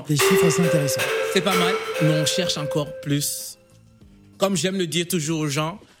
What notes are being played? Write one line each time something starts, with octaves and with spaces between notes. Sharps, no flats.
G4
C5
C5
A4
A4
A4
C5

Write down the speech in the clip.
Des chiffres, des chiffres assez intéressants. C'est pas mal, mais on cherche encore plus. Comme j'aime le dire toujours aux gens,